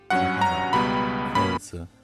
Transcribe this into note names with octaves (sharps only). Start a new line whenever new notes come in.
G2 F#3 C#4 F#5
A#5
C#2 B2 G3 B3 B5
B2 A#3 C#4 B5